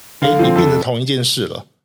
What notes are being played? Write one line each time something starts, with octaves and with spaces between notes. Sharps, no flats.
D3 F5
F3 C4
F2 A4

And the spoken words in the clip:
哎，你变成同一件事了。